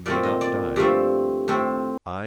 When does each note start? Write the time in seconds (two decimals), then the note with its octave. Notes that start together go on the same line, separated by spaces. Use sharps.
0.06 A#2 A3 C4 D5
0.23 D#5
0.41 D5
0.76 G2 F3 A3 C4 D5
1.48 A2 A3 C4